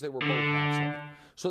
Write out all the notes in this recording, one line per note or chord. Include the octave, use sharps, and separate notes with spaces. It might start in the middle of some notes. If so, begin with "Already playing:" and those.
D3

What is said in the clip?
they were both halves of it. So